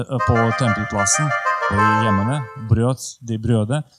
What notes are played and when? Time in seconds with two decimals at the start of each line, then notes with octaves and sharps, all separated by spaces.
0.19 C5 D#5
0.35 D5 F5
0.51 D#5 G5
0.67 D5 F5
0.98 D5 F5
1.14 D#5 G5
1.30 D5 F5
1.45 C5 D#5
1.61 A#4 D5
1.77 A4 C5